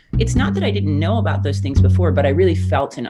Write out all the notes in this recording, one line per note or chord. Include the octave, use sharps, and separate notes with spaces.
B1
G2
F#2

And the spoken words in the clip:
It's not that i didn't know about those things before but i really felt and